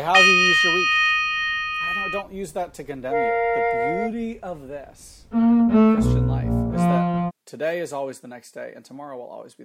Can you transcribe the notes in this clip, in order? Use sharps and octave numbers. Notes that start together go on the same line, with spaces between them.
D#6 A#6 D#7 G7
A#4 F5
A#3
A3
B1
A#1
F3